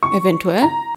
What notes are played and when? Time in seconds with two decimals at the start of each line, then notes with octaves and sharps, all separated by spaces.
0.03 C#6
0.62 A#5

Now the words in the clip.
Eventuell.